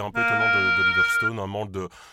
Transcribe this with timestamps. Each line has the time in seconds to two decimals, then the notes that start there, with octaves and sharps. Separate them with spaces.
0.15 A#3
0.39 A#4